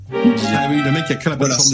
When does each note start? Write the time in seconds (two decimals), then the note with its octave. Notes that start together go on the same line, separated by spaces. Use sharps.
0.11 G3 A#3 C#4 G4 A#4
0.43 F5 G#5
0.74 E5 G5